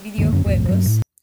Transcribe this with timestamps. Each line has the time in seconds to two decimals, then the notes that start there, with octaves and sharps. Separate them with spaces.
0.18 D2 G2 D#3 A#3
0.32 F#2 D3 C#4
0.46 E1 B1 F2 A2
0.69 G2 F#3
0.86 A2